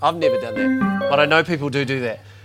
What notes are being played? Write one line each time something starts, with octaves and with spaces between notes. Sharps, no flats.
C5
C4
G3
C#5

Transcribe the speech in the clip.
I've never done that, but I know people do do that.